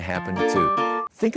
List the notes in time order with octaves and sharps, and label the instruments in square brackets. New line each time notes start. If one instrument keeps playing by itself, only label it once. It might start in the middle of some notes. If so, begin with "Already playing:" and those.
[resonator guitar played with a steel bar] F3
A#3 D4 F4 A4
[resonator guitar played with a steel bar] G3 [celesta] D6
[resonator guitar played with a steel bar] A#3 F4 A4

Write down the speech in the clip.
happen too. Think